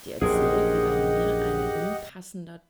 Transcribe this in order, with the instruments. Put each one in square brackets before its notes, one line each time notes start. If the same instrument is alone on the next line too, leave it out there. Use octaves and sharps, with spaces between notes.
[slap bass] A#1 F#2 [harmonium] G4 D#5 F#5 [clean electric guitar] G#4 A#4 C5